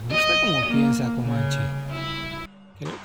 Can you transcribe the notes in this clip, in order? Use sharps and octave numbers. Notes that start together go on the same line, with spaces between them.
D#5
A#3
C#3
E4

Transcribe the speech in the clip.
gusta como piensa Comanche. Creo